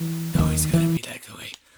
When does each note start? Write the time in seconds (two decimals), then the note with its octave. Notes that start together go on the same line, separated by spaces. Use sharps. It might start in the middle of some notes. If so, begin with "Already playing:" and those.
Already playing: E3
0.35 E3
0.39 D#2 D#3
0.73 E3